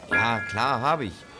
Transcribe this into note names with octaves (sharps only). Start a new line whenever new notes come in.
F6 G#6 C7 D7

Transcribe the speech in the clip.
Ja, klar, habe ich.